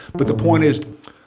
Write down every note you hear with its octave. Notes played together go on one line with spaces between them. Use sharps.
F3
D3
A2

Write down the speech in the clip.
But the point is,